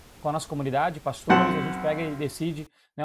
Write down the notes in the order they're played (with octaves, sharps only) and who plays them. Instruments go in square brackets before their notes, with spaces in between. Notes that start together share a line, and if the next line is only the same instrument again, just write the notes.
[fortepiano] B1 F#2 C4 F#5 A5 C6